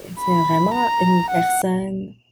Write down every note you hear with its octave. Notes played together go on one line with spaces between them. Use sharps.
B5
A#5
F#5